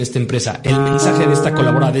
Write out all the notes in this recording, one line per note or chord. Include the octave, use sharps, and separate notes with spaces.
C#3
D#3
D#4